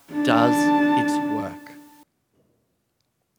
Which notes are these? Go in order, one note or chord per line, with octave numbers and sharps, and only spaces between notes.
D4 A5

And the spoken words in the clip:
does its work.